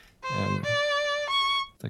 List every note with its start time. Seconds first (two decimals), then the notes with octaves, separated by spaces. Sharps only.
0.24 C5
0.64 D5
1.30 C#6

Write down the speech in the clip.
Ähm, da